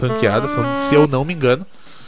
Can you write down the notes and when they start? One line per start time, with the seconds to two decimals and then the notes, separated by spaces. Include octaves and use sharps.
0.09 A3
0.27 G#3
0.45 D4
0.64 C#4